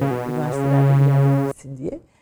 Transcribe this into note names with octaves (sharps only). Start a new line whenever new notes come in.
C#3
B2
C#3